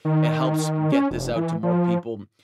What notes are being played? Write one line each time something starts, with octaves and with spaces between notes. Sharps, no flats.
D#3
C#4
F1
E3
F3